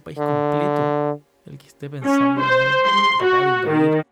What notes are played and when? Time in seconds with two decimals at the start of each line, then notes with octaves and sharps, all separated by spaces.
0.18 D3
2.05 C#4
2.41 C5
2.85 C6
3.23 F#4
3.69 D#3